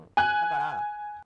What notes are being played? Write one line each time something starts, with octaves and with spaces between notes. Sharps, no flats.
G#5 F#6